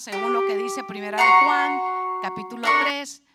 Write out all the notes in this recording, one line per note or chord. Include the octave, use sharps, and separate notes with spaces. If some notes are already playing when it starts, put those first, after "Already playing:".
G4
F#4 A#5 C6 C#6
D4 A#4 C#6